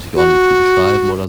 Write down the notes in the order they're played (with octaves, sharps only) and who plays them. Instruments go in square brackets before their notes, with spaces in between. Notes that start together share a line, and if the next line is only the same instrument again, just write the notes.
[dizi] F#4